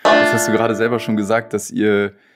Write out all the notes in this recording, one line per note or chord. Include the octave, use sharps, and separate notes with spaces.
A3 D4 F4